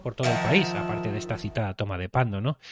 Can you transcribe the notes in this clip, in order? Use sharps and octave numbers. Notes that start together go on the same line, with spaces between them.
D#3 F3 E5 F#5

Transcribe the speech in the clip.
Por todo el país, aparte de esta citada toma de Pando, ¿no?